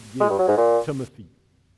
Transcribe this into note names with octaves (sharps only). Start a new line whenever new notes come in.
G#3
G2
F#3
G#2
A#2